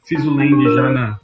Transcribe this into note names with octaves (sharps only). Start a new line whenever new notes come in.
D#4
D4
G4
A#4
C5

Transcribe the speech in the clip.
fiz o land já na,